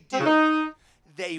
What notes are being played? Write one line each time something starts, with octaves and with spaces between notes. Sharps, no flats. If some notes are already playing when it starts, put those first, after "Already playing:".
C4
C#3
D#4